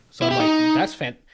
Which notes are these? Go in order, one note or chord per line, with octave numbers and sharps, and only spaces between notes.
E4
G4
D#4